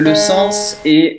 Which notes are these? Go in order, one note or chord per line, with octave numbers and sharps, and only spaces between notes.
G#3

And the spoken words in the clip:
le sens et